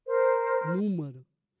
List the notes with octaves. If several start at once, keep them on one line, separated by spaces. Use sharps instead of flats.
A#4 C5